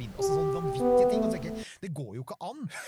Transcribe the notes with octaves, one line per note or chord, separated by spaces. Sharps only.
G4
B3
A3